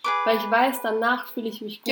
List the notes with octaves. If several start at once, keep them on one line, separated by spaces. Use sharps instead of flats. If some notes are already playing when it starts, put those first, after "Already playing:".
G#4 B4 D6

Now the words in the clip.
weil ich weiß, danach fühle ich mich gut.